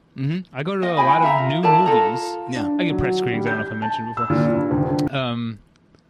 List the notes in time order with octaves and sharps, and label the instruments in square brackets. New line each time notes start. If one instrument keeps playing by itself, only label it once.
[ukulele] F4 D#5
F4 G5 G#5 B5
F4 E5 F#5 A#5
E4 A#4 D5 A5
F4 A4 A#5
[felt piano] D4
F#3
G3
G6
A5
E6
A#2
G2
D#1
D3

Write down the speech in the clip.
Mm-hmm. I go to a lot of new movies. Yeah. I get press screenings. I don't know if I mentioned it before. Um,